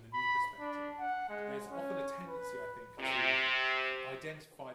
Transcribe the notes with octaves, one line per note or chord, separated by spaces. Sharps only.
B5
D4
F#5
G#3
C#4
B4
C3